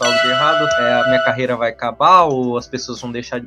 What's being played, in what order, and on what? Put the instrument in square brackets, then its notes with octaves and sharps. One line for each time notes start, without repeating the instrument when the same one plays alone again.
[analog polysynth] E5 F#6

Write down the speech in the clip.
algo de errado, é, a minha carreira vai acabar ou as pessoas vão deixar de